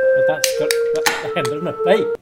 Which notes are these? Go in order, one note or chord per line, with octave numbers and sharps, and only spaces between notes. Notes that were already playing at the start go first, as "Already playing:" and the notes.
Already playing: C5
A#4
A4
A4
A4
A#4